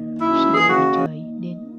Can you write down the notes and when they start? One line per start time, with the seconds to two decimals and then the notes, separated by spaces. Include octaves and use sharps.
0.18 F#2 E4
0.42 E3
0.54 G#4
0.66 C#3 F#4
0.90 C#3